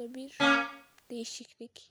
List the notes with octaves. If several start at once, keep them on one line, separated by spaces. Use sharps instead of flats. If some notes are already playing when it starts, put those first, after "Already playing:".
A#3 C#4